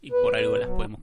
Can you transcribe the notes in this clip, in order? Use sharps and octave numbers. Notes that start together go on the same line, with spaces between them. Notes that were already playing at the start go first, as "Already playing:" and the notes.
E2 B4
E2
B4
B2
F#3